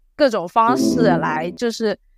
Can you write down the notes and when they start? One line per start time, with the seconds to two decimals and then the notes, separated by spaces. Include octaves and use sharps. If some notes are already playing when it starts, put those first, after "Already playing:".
0.68 C3
0.79 A2
0.90 E2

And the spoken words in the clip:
各种方式来，就是